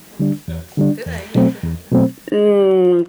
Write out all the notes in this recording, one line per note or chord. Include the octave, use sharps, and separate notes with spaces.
D3 G3 D4
E2
D3 G3 D4
E2
B2 F#3 A3 C4
E2
B2 F#3 A3 C4